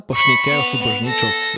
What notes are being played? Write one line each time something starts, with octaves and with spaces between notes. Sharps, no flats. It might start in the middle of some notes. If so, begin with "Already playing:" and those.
B5 C#6
B3 F7
A4 A#6